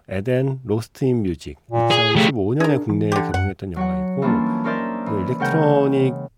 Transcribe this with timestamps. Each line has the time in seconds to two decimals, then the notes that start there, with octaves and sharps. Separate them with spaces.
1.71 A#2
1.91 G#4
2.16 C#3 A3 G4
2.60 D4 G#4 A#4
2.90 E3
3.12 D3 G4
3.34 F#2 F#5
3.76 F#3 C#5 F#5
4.22 E3 G3 A#3 C#4 D4 F4
4.64 C#4 D#4 A#4 C5 D5 E5
5.06 E3
5.40 C#3 G#3 A#4 F#5 G5 G6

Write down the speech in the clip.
에덴 Lost in Music 2015년에 국내에 개봉했던 영화이고 이거 electronic